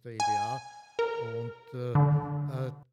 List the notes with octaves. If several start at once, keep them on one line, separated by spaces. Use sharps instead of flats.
G#5
A#4
D3